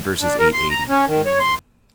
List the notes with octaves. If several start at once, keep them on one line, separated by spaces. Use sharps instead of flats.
D4
A#4
C6
A#5
C#4
D#3
C#5
C6